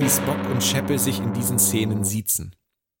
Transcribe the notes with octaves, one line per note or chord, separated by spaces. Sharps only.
G2 C#4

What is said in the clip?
wie Spock und Chapel sich in diesen Szenen siezen.